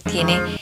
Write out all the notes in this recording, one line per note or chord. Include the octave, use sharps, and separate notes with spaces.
F2 D3 G#3 D#4
D#3
F3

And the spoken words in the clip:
tiene